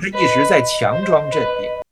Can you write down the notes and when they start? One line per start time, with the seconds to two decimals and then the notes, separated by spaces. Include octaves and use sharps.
0.13 B4 D#5
0.92 C5
1.32 B4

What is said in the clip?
他一直在强装镇定。